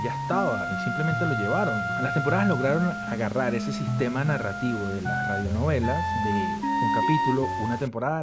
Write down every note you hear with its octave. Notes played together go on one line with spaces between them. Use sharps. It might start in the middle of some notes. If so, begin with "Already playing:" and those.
Already playing: C#3 A#5
B3 F5
F#3
A#2
A#2
F#3
A#2
G#3
G#3
G#3 E5
B2
G#3 F5
G#3
C3 F#5
F2
G#3 A5
G#3
C#4 A#5
F#4
F#2 A5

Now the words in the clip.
ya estaba y simplemente lo llevaron. Las temporadas lograron agarrar ese sistema narrativo de las radionovelas de un capítulo, una temporada,